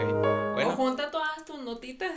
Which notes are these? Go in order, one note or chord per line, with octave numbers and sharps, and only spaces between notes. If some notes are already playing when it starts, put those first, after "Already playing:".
Already playing: G#2 A#4
G#3
C#5
G#3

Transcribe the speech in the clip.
o Bueno, junta todas tus notitas.